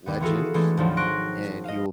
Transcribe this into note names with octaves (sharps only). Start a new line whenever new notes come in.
D#2 D#3 B3
E3 F4 F#4 G#4 A4
E3 G#3 A3 D4
G#1 D2 F3 F#3
C6 C#6 F#6 A#6 D7
D#5 F5